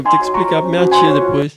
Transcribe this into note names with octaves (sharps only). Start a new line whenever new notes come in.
D#4 G#5 C6
F#4 C#5
F4 A#5 C#6
C5
C#4
F#4 C5
F#4 G#5 C6
C#5
F4